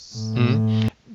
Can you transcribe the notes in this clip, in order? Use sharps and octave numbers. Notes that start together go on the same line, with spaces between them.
A2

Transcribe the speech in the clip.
Mhm.